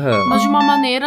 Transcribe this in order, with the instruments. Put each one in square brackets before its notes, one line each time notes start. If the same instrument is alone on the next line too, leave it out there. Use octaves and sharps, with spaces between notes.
[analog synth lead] C#6
[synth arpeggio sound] G#3 A3 F5
[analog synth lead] A5